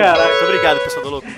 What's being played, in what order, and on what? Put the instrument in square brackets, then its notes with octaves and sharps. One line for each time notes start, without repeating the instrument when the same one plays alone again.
[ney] A4 [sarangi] B4 [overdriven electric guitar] C#5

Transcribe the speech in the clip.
Caraca. Muito obrigado, pessoal do louco.